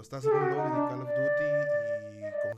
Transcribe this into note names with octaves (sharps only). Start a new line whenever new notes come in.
A4
G4
F#4
D#4
D4
D5
D#5
D5